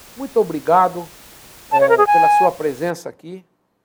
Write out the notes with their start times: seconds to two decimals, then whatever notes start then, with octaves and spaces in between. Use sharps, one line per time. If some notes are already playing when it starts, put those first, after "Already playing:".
1.72 A5
1.80 C#5
1.89 A#4
1.98 G#4
2.07 G#5